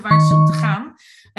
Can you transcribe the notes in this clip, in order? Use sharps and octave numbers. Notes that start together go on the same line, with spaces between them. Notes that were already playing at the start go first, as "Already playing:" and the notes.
D#3 C#6
D#3
D#3